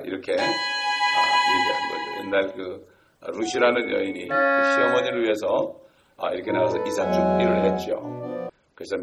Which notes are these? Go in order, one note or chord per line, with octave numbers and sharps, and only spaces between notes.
G#5 B5
F#5
A4 C#7
C#4 C#5 F5 A6
A#2 G3 D#4
A4 B4
E2 F#3 G#3 E5 F#5 G#5
B2 D4
F3 B3 D5